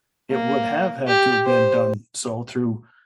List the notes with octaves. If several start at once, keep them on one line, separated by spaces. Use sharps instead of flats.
A#3
G4
C5